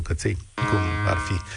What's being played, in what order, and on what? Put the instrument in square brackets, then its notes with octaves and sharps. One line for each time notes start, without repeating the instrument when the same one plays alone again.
[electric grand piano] G#2